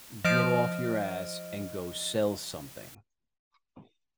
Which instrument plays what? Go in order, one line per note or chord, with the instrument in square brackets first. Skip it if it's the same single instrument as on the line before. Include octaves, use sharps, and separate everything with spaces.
[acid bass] F3 [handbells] D#5 F6 D7